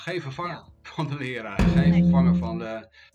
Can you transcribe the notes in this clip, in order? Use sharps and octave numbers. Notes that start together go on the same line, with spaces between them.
E2 F3